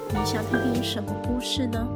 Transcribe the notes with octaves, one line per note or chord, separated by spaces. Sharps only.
D#3 F#5 A#5 D6
E1 E3 G4 G6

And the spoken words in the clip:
你想听听什么故事呢？